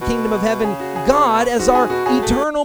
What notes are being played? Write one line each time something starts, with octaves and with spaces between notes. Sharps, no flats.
B2 F#4
C#3 G#4
F#4
G#4
B2
G#2 F#4
G#4
B2 F#4
C#3 G#4
A3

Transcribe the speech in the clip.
kingdom of heaven God as our eternal